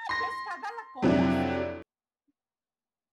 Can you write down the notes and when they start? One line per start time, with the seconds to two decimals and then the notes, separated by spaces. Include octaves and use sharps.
0.09 C6 A#6
1.02 F2 C3 F#3 C4 D4 E4